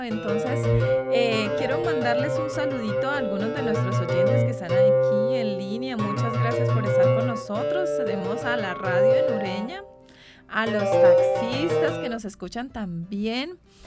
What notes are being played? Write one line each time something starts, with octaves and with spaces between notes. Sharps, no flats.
E3
D#3
A#2
A#2
C3
C#3
D3
D#3
D#3
D#3
D3
C3
C#3
C3
C#3
C3
D3
D3
D#3
B2
B2
C3
A#2
C3
C#3
B2
B2
A#2
B2
C3
B2
B2
D3
D#3
D#3
D3
C#3
C3
D3
D#3
F#3
G#3
G3
F3
F#3
G3
F#3
E3
D#3
E3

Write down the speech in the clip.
Entonces, eh, quiero mandarles un saludito a algunos de nuestros oyentes que están aquí en línea. Muchas gracias por estar con nosotros. Tenemos a la radio en Ureña, a los taxistas que nos escuchan también.